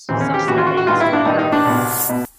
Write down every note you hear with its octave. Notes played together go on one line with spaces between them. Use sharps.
D#2 C#3 E3 C4
C#4
G4
D#2 C#3 E3 F#4
F4
F#4
F#4
G2 D#3 F4
E4
D4
G2 D#3 D#4
D#4
D4
C2 B2
B2